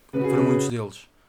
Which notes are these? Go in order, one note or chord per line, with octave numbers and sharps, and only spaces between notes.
C#3 B4
F#4
G#4
C#3 B4
G#4